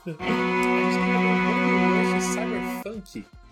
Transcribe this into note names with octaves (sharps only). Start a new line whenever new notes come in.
F#3 B3